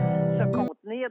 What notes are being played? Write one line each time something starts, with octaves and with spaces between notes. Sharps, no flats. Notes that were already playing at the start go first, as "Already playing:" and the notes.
Already playing: C3 E3 G3 F#5
B3